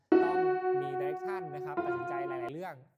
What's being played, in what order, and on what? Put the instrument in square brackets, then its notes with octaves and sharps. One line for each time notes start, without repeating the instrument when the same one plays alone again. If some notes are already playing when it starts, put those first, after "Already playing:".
[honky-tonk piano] F#4
F4